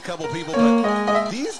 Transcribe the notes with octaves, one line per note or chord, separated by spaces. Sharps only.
A#4
A#3 C#5
G#3 D#5
D#5
E5